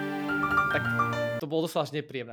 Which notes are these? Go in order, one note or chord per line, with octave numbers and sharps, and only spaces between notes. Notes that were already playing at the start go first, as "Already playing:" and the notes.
Already playing: D3 G3 D4 G4 G6
F6
D6
F6
D6
A#2 A#3 D4 G6
F6
D6
D5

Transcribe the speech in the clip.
mm-hmm. tak to bolo doslova nepríjemné.